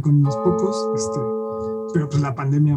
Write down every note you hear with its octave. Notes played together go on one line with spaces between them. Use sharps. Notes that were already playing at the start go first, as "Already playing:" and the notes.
A3 A4 C#5 G#5 C6 D#6